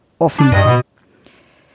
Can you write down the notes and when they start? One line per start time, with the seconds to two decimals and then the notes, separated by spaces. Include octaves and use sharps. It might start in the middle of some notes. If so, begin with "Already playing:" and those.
0.39 D4
0.52 G2 D#5
0.65 B2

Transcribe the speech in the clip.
offen.